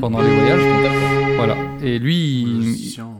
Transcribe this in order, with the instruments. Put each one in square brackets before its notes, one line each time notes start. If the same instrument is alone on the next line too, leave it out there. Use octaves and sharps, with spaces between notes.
[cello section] C#3 G#4